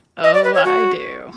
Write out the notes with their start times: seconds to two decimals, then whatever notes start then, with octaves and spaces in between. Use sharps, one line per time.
0.23 D#5
0.34 D5
0.44 B4
0.54 C#5
0.65 F#4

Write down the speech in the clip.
Oh, I do.